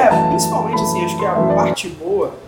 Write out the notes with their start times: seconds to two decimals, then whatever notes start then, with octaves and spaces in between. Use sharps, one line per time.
0.10 F#2 E3 A3 A5
0.73 F#2 E3 A3 B5
1.19 C6
1.35 F#2 E3 A3 E5
1.50 D5